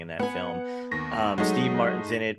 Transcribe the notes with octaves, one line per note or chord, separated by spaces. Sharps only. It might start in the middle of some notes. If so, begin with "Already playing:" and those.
B3 F#5 G#5
D#2 A#6
F#3 G#3 A3 D#4